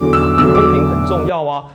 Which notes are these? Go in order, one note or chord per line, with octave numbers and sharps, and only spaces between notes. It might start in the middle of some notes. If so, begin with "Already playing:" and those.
Already playing: E2 D3 F#3 D6
E6
E2 D3 F#3 E6
D6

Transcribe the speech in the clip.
啊，公平很重要啊。